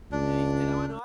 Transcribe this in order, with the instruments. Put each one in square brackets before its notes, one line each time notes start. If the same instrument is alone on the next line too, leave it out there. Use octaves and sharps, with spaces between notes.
[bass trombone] C#2 [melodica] D4